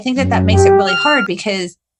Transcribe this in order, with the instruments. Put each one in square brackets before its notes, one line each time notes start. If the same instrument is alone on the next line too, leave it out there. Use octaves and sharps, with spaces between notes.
[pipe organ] F#2
G4
F6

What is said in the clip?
think that that makes it really hard because